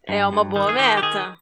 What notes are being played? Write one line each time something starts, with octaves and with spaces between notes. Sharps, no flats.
G2
G2
D#3
G#4
D#3 G4
G4
D#3 G#4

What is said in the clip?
É uma boa meta.